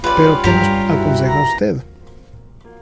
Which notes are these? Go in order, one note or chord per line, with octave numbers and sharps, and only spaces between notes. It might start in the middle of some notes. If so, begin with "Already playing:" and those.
F#2 G3 C#4 F4 B4 D5
G2 G4 A#4
E3 E4 F#4
D3 A#5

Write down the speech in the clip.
pero ¿qué nos aconseja usted?